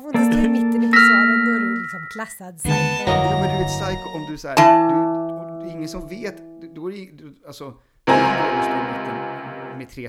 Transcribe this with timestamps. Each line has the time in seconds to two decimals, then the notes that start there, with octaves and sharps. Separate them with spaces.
0.14 A#3 A4 D5
0.93 E6 F6 A#6 B6
2.65 D#2 D3 G#3 B3 A5
3.07 G1 F2 D3 E3 F#3 A#3 D#5 A#5
4.57 E3 A5
8.07 C#2 C3 A#4 C5 G#5 A#5